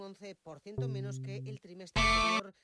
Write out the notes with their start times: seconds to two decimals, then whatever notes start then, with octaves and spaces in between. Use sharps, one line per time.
0.78 C3
1.96 F1 A3 D6